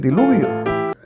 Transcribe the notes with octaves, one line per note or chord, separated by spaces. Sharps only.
E3
F4 A4
A1
F4 A4
A1
E3 E4 G4